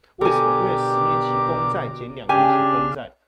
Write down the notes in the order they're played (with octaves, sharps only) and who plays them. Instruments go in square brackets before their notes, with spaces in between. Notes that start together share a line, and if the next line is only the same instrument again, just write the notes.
[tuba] B2 [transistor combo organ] D3 A#4 D6 [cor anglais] G4 [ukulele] A4 G#5
[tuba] C#3 [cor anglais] D4 [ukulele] G4 G#5 [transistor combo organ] F5